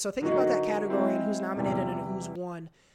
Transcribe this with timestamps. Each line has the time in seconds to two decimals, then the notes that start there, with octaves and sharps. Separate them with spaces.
0.21 D3 F#3 A#3 D#4 F#4
0.88 G#3 C4 E4
1.55 E2 C3 E3 G3